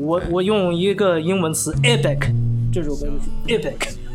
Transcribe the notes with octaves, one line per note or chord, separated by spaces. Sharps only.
D#3
C#3
A#2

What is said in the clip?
我我用一个英文词 epic，这首歌就是 epic，